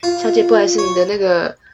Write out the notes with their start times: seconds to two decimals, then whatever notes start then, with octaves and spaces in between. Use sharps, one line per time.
0.03 F4
0.78 C#5